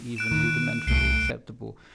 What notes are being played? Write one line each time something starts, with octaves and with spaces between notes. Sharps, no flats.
F#6 D7 E7
D#3
C2 A3 C7 D7 G7